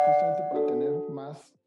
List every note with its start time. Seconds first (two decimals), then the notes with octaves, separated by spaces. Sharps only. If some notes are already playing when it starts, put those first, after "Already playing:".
Already playing: D5 F#5
0.52 D4 F#4 A4